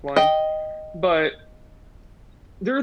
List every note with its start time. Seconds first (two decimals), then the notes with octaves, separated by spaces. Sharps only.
0.16 D#5 G5